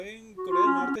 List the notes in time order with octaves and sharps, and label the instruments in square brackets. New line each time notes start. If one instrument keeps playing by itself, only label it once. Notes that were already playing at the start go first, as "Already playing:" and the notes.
[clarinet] F#4
F4
C#4
B3